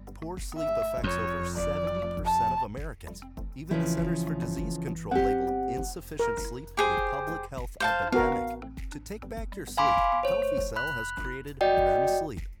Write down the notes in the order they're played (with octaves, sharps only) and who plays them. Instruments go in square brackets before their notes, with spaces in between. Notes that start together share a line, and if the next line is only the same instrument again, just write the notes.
[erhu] E5
[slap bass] F2 [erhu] C#5
[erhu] D5
A5
[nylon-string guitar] C#3 F3 E4 [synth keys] E3
[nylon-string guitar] C4 G4 [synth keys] F#5
[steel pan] A#4
[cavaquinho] G4 G#4 C5
C5 F5 A5
[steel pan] B3 F#4 A#4 [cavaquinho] F5
[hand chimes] F5 G#5 B5 C6 D6
C5 C#5
B5 F#6
F#4 D5 D#5 G5